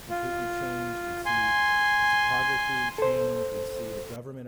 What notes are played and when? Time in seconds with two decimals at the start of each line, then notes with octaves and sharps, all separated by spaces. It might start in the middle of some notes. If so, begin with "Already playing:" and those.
0.09 F4
1.26 G#5 C6
2.98 A4 C5